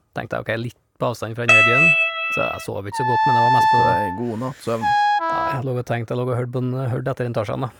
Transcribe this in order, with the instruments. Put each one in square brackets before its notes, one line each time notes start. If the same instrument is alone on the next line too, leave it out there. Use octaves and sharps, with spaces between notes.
[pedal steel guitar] E5
[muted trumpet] A5
G#5
E4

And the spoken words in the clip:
Tenkte jeg ok, litt på avstand fra den byen. Så jeg sov ikke så godt, men det var mest på god nattsøvn. Ja, jeg lå og tenkte, jeg lå og hørte, en, hørte etter en Tarzan, da.